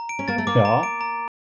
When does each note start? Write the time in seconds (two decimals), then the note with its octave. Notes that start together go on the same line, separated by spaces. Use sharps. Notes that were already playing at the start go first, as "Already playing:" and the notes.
Already playing: A#5
0.09 D7
0.19 C#4
0.28 A#3 A6
0.38 A3
0.47 A#3 D6
0.65 A#5
0.83 D7
1.01 A#5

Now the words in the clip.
Ja.